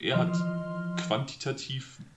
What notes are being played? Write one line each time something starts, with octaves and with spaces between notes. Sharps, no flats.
E3 F3 D#5 C6 F6